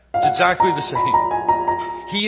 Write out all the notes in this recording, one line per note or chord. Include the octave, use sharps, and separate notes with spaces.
F5
F#5
A#5
B5
A#5
G#5
A#5
A#5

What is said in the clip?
It's exactly the same. He